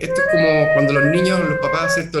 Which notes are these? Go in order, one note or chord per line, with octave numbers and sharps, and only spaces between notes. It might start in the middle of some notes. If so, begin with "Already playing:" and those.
C5
C#5
D#5
C#5
D#5
C5
C#5